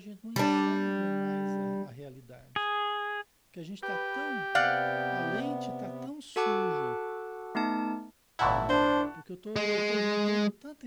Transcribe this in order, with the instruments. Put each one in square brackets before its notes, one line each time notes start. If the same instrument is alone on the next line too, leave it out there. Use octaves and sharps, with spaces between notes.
[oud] G3 D4
[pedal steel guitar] G#4
[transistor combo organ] G4 [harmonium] B4
[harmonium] C3 B3 [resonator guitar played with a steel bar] D5 F5 F#5
[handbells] F#4 A4 F#5 A5 D6 F#6
A3 B3 D#4 A5
[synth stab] G#1 A#2 E4 [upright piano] F#5 A5 C#6
[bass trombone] D4 [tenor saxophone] C5
[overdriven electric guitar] G#3